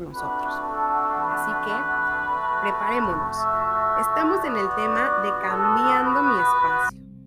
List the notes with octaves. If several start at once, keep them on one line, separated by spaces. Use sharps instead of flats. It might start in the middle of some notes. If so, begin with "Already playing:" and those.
A3 D4 F#4 B4
A4
B4
A3 F#4
E5
B3 F#4 D5
A4
B4
B3 F#4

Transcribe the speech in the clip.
nosotros. Así que preparémonos. Estamos en el tema de cambiando mi espacio.